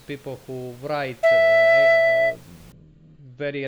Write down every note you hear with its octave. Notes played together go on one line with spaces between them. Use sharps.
E5